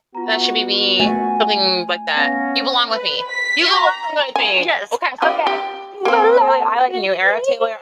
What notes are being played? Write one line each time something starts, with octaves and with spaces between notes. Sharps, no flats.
B3 F4 F#4 A#5
A3 G#5
B3 C#4 F5 A#6
B4
B6
A#5
G#5
F4 G4 D5
G4
A#3 C4